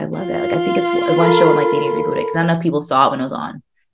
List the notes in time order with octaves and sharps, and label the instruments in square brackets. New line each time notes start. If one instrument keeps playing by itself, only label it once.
[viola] F4
[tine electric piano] A4 A#4 B5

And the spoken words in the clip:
I love it. Like I think it's one show I'm like they need to reboot it because not enough people saw it when it was on.